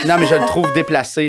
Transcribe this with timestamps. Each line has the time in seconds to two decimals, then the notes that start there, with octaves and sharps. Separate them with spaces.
0.17 G#4 C5 D#5 A#5 C#6
0.64 C#5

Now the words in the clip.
non, mais je le trouve déplacé.